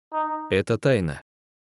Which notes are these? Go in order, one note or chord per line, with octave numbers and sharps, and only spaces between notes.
D#4